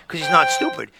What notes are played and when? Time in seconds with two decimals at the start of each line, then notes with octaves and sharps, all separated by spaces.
0.21 C5 G5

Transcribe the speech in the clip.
Because he's not stupid.